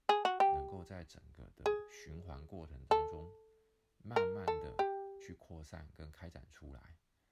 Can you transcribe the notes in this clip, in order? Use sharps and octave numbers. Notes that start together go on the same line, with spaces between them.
G#4
F#4
G4
G#4
A4
A#4
A4
G4